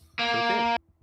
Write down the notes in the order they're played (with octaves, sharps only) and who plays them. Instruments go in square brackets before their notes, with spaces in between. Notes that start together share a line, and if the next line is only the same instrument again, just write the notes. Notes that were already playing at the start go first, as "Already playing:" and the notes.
[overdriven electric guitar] A#3